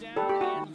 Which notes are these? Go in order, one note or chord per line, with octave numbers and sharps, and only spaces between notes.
G3 A4
G4
F#4